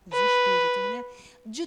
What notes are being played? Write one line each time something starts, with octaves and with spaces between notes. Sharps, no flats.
B4